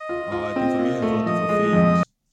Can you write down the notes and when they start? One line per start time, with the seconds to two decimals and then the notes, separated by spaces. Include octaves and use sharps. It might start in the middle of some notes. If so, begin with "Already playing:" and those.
Already playing: D#5
0.09 F4
0.32 F4
0.56 C4
0.79 A#2
1.02 A3
1.26 F3 D#5
1.49 G#3
1.73 F2